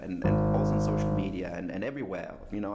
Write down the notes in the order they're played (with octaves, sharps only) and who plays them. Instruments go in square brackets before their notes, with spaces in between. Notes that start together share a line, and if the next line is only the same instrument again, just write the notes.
[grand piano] G#1